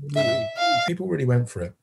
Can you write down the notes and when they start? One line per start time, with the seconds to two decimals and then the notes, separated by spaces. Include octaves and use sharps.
0.16 E5
0.57 F5